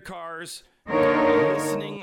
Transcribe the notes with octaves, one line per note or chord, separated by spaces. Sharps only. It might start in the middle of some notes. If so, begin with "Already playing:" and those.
D3 A#3 D#4 A#4 C#5